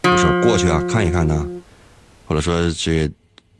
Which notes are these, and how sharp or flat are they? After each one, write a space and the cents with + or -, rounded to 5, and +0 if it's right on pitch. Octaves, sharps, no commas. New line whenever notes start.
F3 +25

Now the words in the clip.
比如说过去啊，看一看呢，或者说这